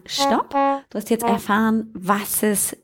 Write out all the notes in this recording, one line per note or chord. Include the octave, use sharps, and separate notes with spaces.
C#4
C#4
A#3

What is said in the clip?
Stopp. Du hast jetzt erfahren, was es